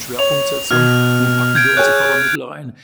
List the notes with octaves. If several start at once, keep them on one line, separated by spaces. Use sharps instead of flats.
C#5 F7
B2 F6 G#6
G6 G#6 D7
G#4 C#5 F#6